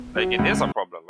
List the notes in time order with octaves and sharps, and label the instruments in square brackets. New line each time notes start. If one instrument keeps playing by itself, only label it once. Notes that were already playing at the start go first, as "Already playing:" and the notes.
Already playing: [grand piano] B3
[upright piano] F#3
C#2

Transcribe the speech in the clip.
Like it is a problem.